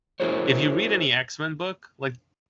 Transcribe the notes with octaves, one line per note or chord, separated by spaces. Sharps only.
E4 F#4 G#4 A#4 C5 C#5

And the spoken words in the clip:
if you read any X Men book, like